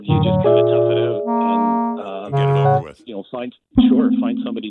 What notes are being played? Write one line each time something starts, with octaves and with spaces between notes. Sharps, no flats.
F#2 A2 D3 D#3
F#3
A#2 G#4 D5 E5
A#3
C#3
A2 C#5 F#5
A3 B3 C4